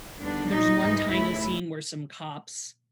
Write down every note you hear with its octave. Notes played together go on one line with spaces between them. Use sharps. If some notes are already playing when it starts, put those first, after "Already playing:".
D#2 D3 G3 B3 D4
A#2 F#3 A#3 D#4
G#2 E3 G3 A#3 D#4
D#2 C#3 E3 A3 E4